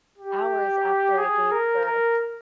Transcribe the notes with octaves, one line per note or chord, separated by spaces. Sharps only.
G4
G#4
A#4
A#4